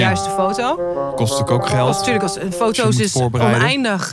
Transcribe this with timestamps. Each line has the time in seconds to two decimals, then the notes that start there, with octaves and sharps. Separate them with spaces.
0.07 G3
0.77 F3
0.95 C#3
1.12 C3
1.29 C#3
1.48 F3
1.59 G3
1.70 G#3
1.82 G3
2.52 F3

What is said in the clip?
juiste foto. Kost natuurlijk ook geld. Natuurlijk als je foto's is oneindig.